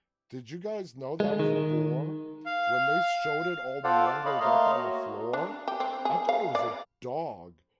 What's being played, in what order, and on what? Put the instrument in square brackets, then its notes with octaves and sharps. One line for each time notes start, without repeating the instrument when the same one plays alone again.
[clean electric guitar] G#3
D#3
[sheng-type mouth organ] F5
[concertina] F4 A4 C5 D5 F5 F#5
D6
C#5 D#5 F5 B5
A3 A#3 C#5 D#5 F5 C6
F#4
[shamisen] D4
G4
C4
G#4
F5
D5